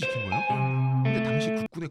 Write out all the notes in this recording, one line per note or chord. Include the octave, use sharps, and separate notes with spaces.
C5
G#5
C3
A3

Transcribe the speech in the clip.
지킨 거예요. 네. 근데 당시 국군의